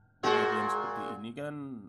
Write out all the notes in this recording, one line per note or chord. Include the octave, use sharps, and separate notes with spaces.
A#2 G#3 F#4